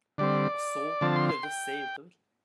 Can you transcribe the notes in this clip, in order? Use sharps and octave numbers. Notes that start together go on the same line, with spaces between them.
D3 G3 C4 D5
D3 F3 C4 A5
C6
C6
G5